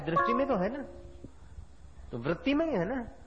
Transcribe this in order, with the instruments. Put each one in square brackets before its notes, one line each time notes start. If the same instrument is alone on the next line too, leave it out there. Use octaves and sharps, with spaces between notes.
[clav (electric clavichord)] F4 C#5